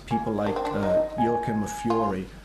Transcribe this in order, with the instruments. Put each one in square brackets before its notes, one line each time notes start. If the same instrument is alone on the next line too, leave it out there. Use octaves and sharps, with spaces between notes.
[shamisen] A#3 [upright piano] G#5
[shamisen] D4 [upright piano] A#4
[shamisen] C4
D4
[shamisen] D#4 [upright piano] D#5
[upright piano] G#5
[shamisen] F4